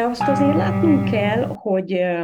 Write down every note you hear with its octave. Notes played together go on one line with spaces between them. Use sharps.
B1 G#2 G3 G#5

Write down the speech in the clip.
azt azért látnunk kell, hogy,